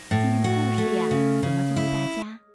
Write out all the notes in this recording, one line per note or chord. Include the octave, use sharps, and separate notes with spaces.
A2
F#4
A3
C#3
C#3
E4